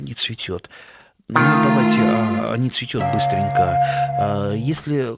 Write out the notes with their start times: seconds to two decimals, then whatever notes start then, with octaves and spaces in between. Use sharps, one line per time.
1.36 D#3 A3 F4
3.00 C#2 E5 F5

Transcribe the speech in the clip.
не цветет. Ну, давайте, а, они цветет быстренько. А, если